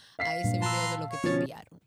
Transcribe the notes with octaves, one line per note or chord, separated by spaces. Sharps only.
F5 B6 C7
G2 A#2 F#3
B4 A5 A#5 C6 E6
C#5
B2 F3 C#4 A6